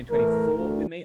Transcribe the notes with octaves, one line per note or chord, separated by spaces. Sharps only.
A2 E3 A3 A#4
D2 D3